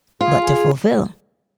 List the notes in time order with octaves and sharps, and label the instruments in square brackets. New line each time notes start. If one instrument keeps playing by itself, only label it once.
[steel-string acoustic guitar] F4 [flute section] G#4
[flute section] G#4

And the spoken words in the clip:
but to fulfill.